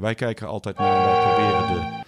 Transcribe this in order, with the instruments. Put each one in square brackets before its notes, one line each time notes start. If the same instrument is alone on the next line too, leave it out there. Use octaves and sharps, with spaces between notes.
[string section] A1 G5 [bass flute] A#4 [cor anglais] C#5 [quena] F#5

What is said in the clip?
Wij kijken er altijd naar, wij proberen de